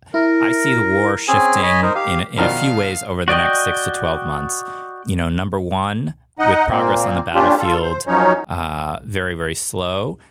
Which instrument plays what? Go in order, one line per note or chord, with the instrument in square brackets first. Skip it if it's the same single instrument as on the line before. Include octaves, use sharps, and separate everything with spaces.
[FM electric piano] E4 [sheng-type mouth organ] A#4
[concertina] C4 C#4 G#4 G#5
C#5 D#5 G#5 B5
D#4 A#4 C5
G4 F5
[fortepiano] B2 D#3 F3 [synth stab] D5 A#5 [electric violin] F5
[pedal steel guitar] F#4 D5 D#5 G5
[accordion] D#4 D#5 F#5
A#2 A#3 C4
A#2 G3 C#4 D4 F4 G4
F4 A4
C5
F#2 F3 F#3 C#4 D#4 C#5